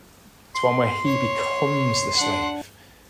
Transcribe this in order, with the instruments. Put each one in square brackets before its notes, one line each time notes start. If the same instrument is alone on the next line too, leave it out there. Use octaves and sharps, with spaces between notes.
[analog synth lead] C6
[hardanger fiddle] C#5
D4 F#5